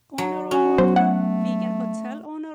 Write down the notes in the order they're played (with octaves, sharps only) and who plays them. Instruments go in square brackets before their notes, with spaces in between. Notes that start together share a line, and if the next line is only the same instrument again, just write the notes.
[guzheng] F#3
[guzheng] C#4 [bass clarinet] F#4
[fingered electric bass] F#3 B3 [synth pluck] C5
[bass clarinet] A3 [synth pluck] F#5